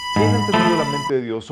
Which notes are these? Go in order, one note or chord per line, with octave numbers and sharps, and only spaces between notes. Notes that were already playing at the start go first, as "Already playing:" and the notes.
Already playing: B5
G#2
F3 A3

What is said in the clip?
¿quién ha entendido la mente de Dios?